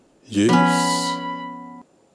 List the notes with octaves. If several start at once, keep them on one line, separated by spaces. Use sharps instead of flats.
F3 B3 C#4 B5